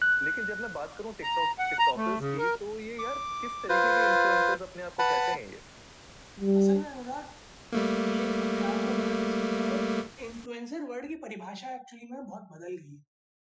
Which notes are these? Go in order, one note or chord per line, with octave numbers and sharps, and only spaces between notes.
F#6
A#5
F#5
A#5
A3
C#3
A#4
D6
F4 B4 C5
B4 F#5 A5 B5
G3
G3 A3 A#3